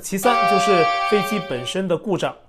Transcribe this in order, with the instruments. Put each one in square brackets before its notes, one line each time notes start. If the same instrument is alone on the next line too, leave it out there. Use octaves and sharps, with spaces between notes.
[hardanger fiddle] G4 C#5 [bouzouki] F5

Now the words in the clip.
其三就是飞机本身的故障。